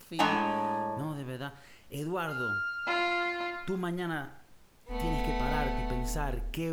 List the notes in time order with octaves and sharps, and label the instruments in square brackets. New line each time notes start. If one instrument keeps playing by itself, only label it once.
[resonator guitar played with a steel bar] A2 G#3 D4 G#5 A#5
[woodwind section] F6
[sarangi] F4
[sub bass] D#1 [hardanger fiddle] A3 B3